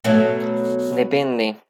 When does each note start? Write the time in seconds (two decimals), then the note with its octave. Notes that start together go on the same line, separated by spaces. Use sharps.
0.04 B2 F#3 A3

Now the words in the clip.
Depende.